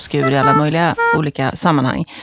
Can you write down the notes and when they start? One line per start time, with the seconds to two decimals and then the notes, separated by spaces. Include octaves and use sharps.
0.22 E5
0.42 A4
0.98 A#4